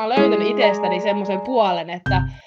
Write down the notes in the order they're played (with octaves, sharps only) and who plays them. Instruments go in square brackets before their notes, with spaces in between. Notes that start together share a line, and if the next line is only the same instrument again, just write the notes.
[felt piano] G#3 G#4 [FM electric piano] E4
[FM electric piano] D5 G#5 A#5
[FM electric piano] G1 C3 [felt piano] G6